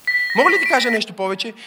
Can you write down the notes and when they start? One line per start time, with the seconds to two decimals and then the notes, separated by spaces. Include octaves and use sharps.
0.07 B6
0.30 A#6
0.66 D7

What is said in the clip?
Мога ли ти кажа нещо повече?